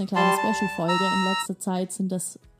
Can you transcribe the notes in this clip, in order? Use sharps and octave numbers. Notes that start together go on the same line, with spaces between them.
G3 A5 C6
A5
A#5 E6